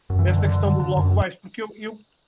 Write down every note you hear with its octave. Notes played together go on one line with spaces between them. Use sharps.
F#2
E3
F#2 D3
D3
D3
D3
F#2